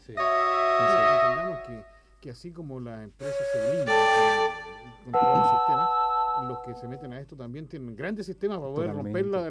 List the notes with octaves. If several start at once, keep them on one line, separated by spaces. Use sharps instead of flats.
F#4 C#5 D#5 E5
C#5
A4 D5 G5 A5
B4 F#5 A5 E6